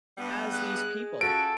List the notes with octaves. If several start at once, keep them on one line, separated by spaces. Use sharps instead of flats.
G2 G3 B3
G#3 F#6
C#4 F4 F#4 A4 D7